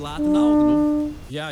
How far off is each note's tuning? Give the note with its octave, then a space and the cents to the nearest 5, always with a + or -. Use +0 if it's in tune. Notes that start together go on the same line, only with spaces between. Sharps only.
D4 +30